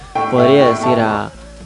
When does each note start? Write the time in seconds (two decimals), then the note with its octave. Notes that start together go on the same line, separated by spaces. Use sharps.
0.15 A2 G5
0.38 A2 E5
0.61 A2 G5
0.83 A2 E5 A5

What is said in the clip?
podría decir a